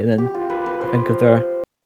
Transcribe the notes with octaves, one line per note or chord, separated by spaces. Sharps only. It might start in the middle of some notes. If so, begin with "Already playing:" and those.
G4
F4
B4
B4
C5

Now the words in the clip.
And then I think if they're